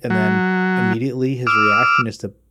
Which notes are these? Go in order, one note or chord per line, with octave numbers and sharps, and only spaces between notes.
F#3
D6 E6 F6